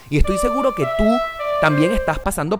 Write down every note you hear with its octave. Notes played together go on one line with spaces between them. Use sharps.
D5
E5
D5
C5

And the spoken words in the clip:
Y estoy seguro que tú también estás pasando